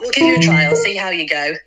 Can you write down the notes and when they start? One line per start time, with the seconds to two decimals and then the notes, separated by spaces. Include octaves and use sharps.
0.21 E4
0.37 E3
0.52 C7
0.72 A#4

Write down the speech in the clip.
We'll give you a trial, see how you go.